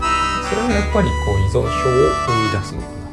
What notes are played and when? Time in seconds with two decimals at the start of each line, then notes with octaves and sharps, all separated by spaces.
0.02 D#4 B5 E6
0.42 F#3 G4
0.69 G#3
0.91 B5
1.63 D5 E5
2.28 F#4 C#6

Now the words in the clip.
それがやっぱりこう依存症を生み出すのか